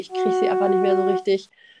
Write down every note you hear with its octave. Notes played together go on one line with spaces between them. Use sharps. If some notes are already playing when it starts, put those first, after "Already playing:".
F#4